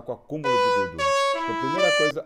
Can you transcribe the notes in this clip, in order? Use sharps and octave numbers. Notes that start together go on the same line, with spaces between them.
B4
C#5
E4
D5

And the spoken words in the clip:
com acúmulo de gordura. Então, primeira coisa,